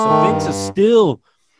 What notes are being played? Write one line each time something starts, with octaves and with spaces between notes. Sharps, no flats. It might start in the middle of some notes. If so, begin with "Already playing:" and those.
Already playing: A3
D#3
G2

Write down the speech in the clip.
So Vince is still